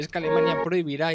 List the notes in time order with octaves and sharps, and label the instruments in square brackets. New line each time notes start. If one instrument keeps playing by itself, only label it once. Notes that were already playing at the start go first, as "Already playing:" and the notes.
[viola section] F#3 A#3 C#4 A#4 C#5